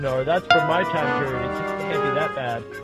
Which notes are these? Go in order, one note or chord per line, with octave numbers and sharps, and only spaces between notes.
E4 B4 F5 B5
A2 G#3 B3 D4
G3 D#4 F#4 D5
G#4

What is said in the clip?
know, or that's from my time period. It can't- can't be that bad.